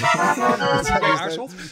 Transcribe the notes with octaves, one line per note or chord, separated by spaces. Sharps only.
E5 F5 A#5 B5 D6 E6
G3 B3 D4 F4
B2 A#3 B3 F#4
B3 C#4 F#6 G6
A4 F#5
A#4 C#5 C6 C#6